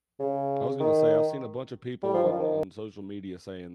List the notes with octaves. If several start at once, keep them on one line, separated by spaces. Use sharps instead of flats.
C#3
D#3
G3
F3
D#3
F3
D#3